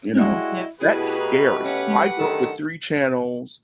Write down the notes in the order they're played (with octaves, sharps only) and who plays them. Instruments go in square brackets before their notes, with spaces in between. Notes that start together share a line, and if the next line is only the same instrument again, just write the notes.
[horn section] G3 G#3 F#4 [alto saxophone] E4 [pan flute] D#5
[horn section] B2 [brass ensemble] A3 G4 B4 [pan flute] E4 [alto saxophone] G#4
[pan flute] A#5
[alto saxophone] C#4 [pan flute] F#5
[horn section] F#2 D3 D#3 [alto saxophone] A4